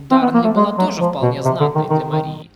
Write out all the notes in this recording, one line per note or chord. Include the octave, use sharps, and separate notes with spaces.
C4
B3
A#3
A3
G#3
F#3
F3
B2
C3
D3
D#3
D#3
D#3